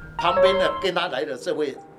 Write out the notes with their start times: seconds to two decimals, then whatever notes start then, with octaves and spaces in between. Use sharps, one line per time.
0.19 A#5
0.28 E6
0.37 C#5
0.46 C6